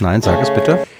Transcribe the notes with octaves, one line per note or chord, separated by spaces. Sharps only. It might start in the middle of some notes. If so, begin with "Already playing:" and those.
C#3 A3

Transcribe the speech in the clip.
Nein, sag es bitte.